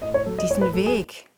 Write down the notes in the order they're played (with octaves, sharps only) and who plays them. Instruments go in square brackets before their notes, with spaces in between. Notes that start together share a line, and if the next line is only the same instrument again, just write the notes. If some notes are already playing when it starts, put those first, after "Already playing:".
[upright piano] A2 D#5
C#5
F#3 A4
D#5
A2 C#5
B4
F#3 A4
G#4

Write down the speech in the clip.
diesen Weg.